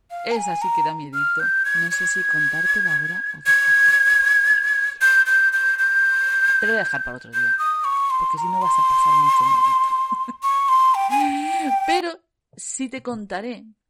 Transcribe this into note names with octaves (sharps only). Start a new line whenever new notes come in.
F5
A#5
G#5
A#5
F6
G6
G#6
G#6
G#6
G6
G6
G6
G6
G6
D#6
C#6
C6
A#5
C6
C#6
C6
G5
G#5
G5